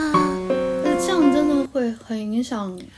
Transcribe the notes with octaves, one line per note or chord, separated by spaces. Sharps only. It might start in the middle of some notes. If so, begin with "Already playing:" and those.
F#3 C#6
C4
F4
F4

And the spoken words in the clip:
而且这样真的会很影响。